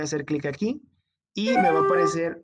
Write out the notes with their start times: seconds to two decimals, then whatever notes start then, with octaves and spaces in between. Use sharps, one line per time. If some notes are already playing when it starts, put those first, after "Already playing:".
1.47 C5
1.55 F#5
1.63 G5
1.71 G4